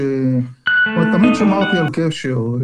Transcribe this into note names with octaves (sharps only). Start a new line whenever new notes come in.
F#6
A3
D#4
G3
F#5